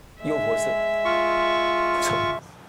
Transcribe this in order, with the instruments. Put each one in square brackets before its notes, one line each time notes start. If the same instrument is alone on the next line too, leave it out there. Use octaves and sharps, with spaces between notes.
[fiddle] G#3 E5
[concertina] F4 C#6